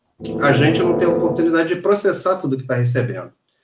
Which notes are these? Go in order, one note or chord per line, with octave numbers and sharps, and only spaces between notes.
D#2 A2 E3 F3 B3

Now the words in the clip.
a gente não tem a oportunidade de processar tudo que está recebendo.